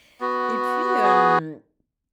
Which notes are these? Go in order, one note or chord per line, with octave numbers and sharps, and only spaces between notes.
B3 F#4
G#4